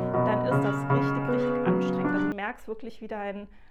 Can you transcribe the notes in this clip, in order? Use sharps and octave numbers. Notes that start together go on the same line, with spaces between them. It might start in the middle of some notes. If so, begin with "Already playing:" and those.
Already playing: F#2 B2
B2
C#3
C#3
B3
F#3
D4